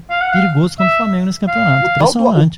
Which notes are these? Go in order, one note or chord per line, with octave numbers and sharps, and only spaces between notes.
F5
F#5
F5
E5
F5